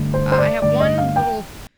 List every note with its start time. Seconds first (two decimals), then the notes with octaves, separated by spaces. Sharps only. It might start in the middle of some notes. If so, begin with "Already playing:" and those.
Already playing: G2 D3 A3
0.14 C5
0.32 C5
0.38 D5
0.62 G2 D3 A3 D5
0.80 D#5
0.98 F5
1.16 G5